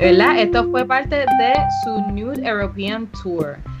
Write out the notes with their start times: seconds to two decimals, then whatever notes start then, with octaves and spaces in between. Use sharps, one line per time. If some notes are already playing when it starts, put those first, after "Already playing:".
0.04 F4
1.27 G5